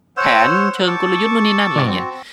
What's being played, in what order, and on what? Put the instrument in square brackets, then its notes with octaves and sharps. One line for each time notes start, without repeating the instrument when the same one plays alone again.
[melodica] C5 C#5 F#5 E6
A5 C#6 D6 E6
C4 F#4